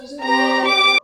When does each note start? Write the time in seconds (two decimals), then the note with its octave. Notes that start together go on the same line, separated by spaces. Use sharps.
0.21 C4 G4 A#5
0.67 D6